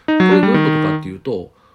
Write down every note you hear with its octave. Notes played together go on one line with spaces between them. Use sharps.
D#4
F#3
D4
G3
D#3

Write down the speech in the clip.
これどういうことかっていうと